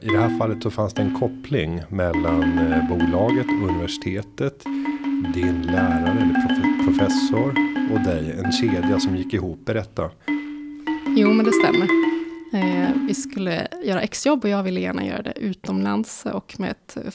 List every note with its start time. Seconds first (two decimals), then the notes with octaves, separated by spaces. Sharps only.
0.09 E4
0.24 B3
0.96 C4
2.14 D4
2.28 C#4
2.42 C4
2.57 C4
2.72 B3
3.00 C4
3.29 D4
3.49 D4
3.69 D#4
4.66 C#4
4.85 D4
5.04 C#4
5.25 C4
5.43 C4
5.69 C4
5.78 B3
5.91 B3
6.06 C4
6.21 C4
6.35 B3
6.49 C4
6.64 D4
6.79 C#4
6.99 C4
7.11 C4
7.17 C#4
7.37 D4
7.56 D4
7.76 C4
7.96 B3
8.44 B3
8.54 C4
8.68 C4
8.83 C4
8.97 C#4
10.28 D4
10.87 D#4
11.06 C#4
11.25 F#4
11.45 G4
11.52 E4
11.60 F4
11.74 F4
11.89 E4
12.03 D#4
12.62 D4
12.73 C#4
12.84 C4
12.95 C#4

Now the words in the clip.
I det här fallet så fanns det en koppling mellan bolaget och universitetet. Din lärare eller professor och dig. En kedja som gick ihop. Berätta. Jo, men det stämmer. Eh, vi skulle göra exjobb och jag ville gärna göra det utomlands och med ett